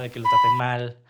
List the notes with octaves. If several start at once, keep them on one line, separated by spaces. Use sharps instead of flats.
B5